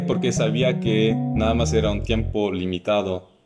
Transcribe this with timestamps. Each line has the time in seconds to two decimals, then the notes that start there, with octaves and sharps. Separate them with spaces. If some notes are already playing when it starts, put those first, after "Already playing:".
Already playing: F3
0.12 F#3
0.36 D#3
0.61 F#3
0.86 C#3
1.10 B3
1.35 D#2
1.59 D#3
1.84 F1
2.09 F1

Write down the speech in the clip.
Porque sabía que nada más era un tiempo limitado,